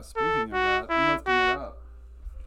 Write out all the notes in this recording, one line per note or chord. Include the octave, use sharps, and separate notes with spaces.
A4
F#4
E4
F#4